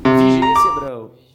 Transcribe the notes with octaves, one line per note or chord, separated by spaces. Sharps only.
C3
A#5
D6